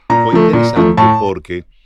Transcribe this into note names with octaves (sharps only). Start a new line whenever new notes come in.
A#2 A#5
F3 A3
A#2
F3 A3
A2 A5